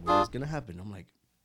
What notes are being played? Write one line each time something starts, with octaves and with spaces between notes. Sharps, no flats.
D4 F4 G#4